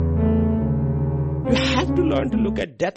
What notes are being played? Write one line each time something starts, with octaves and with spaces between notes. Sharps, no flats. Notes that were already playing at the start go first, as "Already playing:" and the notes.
Already playing: E2 C#3
A3
D#2 C#3
D#2 C#3 C4
C#4
C#2 A3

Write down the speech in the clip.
You have to learn to look at death.